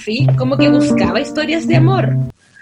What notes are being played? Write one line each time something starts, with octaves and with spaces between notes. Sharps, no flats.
C3
D4
A#3
C3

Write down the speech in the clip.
como que buscaba historias de amor.